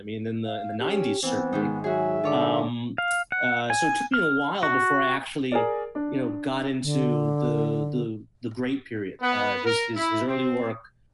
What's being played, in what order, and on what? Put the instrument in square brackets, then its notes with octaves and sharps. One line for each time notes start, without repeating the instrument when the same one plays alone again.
[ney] F5
[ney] C#4 [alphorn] G4
[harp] E3 [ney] B3 [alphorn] C4
[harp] G#2 D#3 D#4
[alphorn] F#3 [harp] F#4 G#4 [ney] E5
[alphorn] D3 [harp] F4 C#5 D6
[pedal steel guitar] F5
F#5
G#5
F6
F#4
[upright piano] G#4 A#4 D5
D4
[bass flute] D3
[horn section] B3
A#4
E4
C4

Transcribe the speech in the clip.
I mean, in the in the '90s, certainly. Um, uh, so it took me a while before I actually, you know, got into the the the great period. Uh, his his his early work